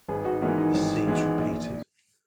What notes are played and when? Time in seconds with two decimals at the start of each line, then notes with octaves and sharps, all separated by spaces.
0.08 G#1 G#4 B4
0.24 D#4 F#4
0.41 G#2 E3 G#3 B3 F#4 A#4
0.57 D#4
0.74 G#1
1.07 G#2 E3 G#3 B3
1.38 A#1